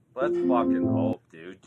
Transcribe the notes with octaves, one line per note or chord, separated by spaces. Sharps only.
F3
C4
C4
A2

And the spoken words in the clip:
Let's fucking hope, dude.